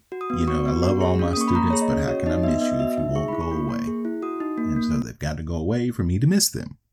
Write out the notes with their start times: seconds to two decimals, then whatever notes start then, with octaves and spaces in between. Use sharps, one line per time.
0.12 F#4
0.21 D#6
0.30 B3
0.47 F#4 C#6
0.66 B3
0.83 F#4
1.01 G#4
1.19 C#4
1.33 D#6
1.37 A#3 C#6
1.48 B5
1.55 A#3 A#5
1.70 G#4 C#5
1.82 D#5
1.91 C#4
2.08 F#4 C#5
2.26 D#4 D#5
2.43 B3 E5
2.54 E5
2.62 B3 D#5
2.79 F#4 E5
2.97 D#4 E5
3.15 G#4 C#6
3.28 E4 B5
3.41 C#6
3.51 A#3
3.69 A#3
3.87 G#4
4.05 E4
4.22 F#4 D#6
4.40 D#4
4.58 A#3
4.76 A#3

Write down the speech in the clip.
you know, I love all my students, but how can I miss you if you won't go away? And so they've got to go away for me to miss them.